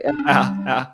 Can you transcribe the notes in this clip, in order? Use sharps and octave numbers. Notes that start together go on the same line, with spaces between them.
D4
C#4
G3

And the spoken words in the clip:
ja. Ja.